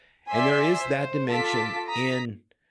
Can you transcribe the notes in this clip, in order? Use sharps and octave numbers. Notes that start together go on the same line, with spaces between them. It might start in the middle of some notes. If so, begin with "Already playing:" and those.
D5 E5 G#5 C6 E6 B6
C5
F4 A4 A5 D6 B6
A#5 D#6 B6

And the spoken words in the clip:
and there is that dimension in